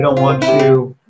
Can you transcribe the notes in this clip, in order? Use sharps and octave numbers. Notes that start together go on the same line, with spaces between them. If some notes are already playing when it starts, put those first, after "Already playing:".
Already playing: C5 F5
C4
F4
C5
E4
G4
C4